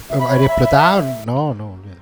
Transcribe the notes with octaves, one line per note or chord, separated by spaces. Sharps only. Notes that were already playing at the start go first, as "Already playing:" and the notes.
E5
B5
C#5
B5
E5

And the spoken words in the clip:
haría explotado. No, no.